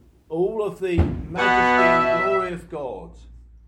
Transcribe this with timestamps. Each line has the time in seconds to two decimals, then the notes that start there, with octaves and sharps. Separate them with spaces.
1.37 B2 B3 F#5
1.77 E5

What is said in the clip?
all of the majesty and glory of God